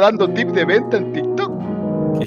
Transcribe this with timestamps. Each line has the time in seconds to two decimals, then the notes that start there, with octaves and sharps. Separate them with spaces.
0.13 B2 F3
0.29 F4
0.47 G#4
0.63 A#3
0.81 B2
0.97 D#4
1.14 F#4
1.31 A#3
1.47 F#2 D#3
1.65 G#3
1.81 D#3 B3
1.99 C#3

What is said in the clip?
dando tips de venta en TikTok. Qué